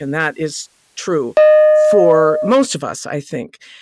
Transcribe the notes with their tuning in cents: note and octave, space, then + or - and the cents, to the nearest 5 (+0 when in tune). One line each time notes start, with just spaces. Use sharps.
D#5 -25